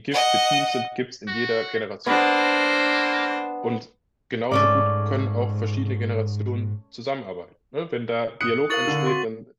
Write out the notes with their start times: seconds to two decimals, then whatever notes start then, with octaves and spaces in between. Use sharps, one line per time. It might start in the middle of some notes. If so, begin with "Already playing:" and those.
0.13 D#5 F#5
1.27 F#4
2.07 A#3 B3 D4 C5
4.51 G#2 A3 C#4 D5
8.40 D#6 F#6 C#7
8.70 E4 A#4 F5 C#6 A6 F#7
8.87 D3
9.06 C4 F#4 C6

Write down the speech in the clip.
Gift für Teams sind, gibt es in jeder Generation. Und genauso gut können auch verschiedene Generationen zusammenarbeiten. Ne? Wenn da Dialog entsteht, dann